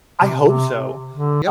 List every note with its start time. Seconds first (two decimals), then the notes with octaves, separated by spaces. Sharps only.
0.22 C3
0.44 C3
1.14 D3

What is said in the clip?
I hope so. yeah.